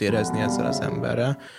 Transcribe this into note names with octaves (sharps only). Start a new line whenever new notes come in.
F1
F#5
B2
F5
G3
C#3 E5